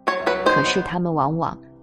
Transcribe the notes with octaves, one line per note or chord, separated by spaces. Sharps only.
F#3 C#5
F#3 B4
D#4 C5
B3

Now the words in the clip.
可是他们往往